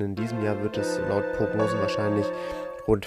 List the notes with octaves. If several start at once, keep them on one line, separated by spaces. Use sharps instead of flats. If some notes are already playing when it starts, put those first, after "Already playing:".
A3 F4 C5
F3 D#4 B4 C5 A5
C#5